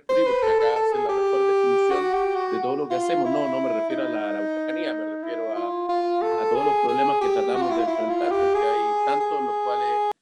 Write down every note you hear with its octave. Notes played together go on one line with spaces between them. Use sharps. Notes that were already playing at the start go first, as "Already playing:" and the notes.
C5
B4
A4
A4
A4
G#4
G4
F#4
G4
F#4
F4
E4
D#4
E4
F4
F4
A4
G#4
G#4
G4
F#4
F4
E4
F4
E4
F4
G4
G#4
G#4